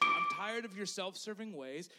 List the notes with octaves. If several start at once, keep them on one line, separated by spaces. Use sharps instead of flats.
D6 D7